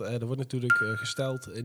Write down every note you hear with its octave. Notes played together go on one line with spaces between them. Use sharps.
F6